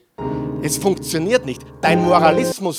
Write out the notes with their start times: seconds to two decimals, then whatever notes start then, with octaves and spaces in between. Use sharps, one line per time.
0.18 D2 C3 D#3 G#3 A#5
1.83 G#2 F3 G#3 G5
2.04 G5
2.25 C5